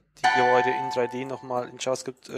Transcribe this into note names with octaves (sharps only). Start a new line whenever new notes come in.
F#5 G5 A5 B5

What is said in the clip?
die Gebäude in 3D nochmal in JavaScript äh,